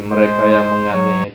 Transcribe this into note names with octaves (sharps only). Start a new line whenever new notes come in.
G#3 C5
C5
F#3 C#5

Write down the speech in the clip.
mereka yang menganiaya